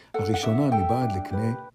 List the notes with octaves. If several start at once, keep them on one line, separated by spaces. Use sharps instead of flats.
A4 F#5
F#5
D4 E5
A4 G5
D4
G4 B4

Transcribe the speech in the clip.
הראשונה מבעד לקנה